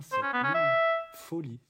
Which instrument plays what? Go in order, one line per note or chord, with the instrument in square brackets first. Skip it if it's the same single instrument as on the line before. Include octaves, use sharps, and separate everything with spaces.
[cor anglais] C5
C#4
B3
C#4
E5